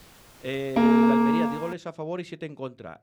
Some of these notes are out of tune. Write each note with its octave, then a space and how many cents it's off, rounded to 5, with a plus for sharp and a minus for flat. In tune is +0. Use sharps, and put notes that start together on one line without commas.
A#3 +0 A4 -45